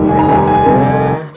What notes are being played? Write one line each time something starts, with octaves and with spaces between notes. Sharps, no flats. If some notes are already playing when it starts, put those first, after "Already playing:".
Already playing: F1 D#2 D#3 G3
G#5
A#5
F1 D#2 D#3 G3 G#5
G#5
F2 C3 G3